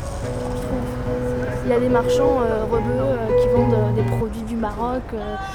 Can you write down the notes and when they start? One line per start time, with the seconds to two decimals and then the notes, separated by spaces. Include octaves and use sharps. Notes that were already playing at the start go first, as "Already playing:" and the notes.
Already playing: C#5
0.22 B2
0.63 B2
1.06 B2
1.47 B2
1.89 B2 B4
2.31 B2
2.72 A#2 G#4
3.00 G4
3.15 A#2
3.29 B4
3.56 A#2 G#4
3.98 A#2 G4